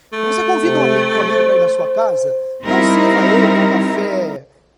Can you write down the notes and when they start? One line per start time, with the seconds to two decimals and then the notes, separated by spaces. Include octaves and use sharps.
0.13 A3
0.63 C3
1.26 C5
2.65 G3 C4 D#4 E4 A#4